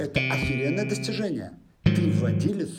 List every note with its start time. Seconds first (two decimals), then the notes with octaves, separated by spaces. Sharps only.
0.16 C3
1.86 G#2 D#3 F3 F#3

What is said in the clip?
Это охеренное достижение. Ты владелец